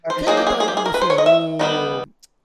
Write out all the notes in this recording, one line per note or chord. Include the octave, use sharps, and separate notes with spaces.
C5
F#3 A#3 D#4 G#4
G4
G#4
G#4
G4
G#4
A#4
B4
C5
C#5
D#5
E5
D#3 G3 B3 D#4